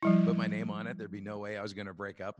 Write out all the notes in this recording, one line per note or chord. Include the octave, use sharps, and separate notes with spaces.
F3 G3 E4